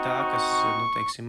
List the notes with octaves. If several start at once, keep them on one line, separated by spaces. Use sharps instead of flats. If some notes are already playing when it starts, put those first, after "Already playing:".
Already playing: C4 D#4 F#4
C#6